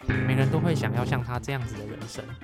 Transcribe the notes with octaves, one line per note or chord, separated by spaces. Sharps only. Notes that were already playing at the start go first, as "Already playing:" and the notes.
G#2 C3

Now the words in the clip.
每个人都会想要像他这样子的人生，